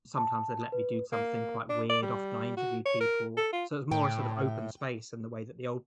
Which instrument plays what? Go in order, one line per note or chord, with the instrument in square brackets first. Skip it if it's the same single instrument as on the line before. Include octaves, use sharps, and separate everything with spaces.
[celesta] A5
B4
[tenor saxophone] A#3
D4
D5
G3
F#4
C#5
A#4
A4
F4
[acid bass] A2 [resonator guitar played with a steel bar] G5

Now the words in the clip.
Sometimes they'd let me do something quite weird. Often I interviewed people. So it was more a sort of open space in the way that the old